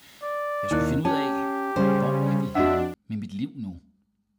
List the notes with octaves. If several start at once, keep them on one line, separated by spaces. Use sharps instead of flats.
D5
D#2 D#4 E4 F#6
C#4 G4 A5
C#3 G3 C#4 C5
F2 D4 F#4 D#5 E5 F#5